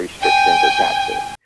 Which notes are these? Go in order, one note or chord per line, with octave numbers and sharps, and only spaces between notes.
G5 G#5